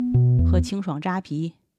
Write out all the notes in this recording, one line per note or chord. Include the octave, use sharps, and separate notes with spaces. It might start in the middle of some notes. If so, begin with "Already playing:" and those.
Already playing: B3
B2
E2